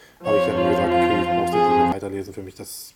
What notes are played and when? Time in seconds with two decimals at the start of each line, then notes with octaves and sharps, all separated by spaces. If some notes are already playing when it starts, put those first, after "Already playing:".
0.25 F2 F3 C#5
0.57 F4
0.89 F4
1.52 F2 F3 G#4